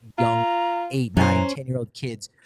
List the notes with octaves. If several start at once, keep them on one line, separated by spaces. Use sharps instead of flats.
F4 A#5
F#2 E3 C#4 C5 A#5